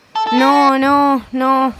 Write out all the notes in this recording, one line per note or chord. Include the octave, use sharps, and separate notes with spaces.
A4
A4
A#4
F#4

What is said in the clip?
No, no, no.